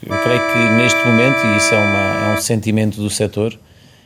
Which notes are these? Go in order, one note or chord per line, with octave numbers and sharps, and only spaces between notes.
E4 D5 D6